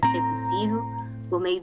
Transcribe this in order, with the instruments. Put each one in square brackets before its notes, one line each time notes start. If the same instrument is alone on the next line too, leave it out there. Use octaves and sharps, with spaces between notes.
[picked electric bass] A2 C4 [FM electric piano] A#5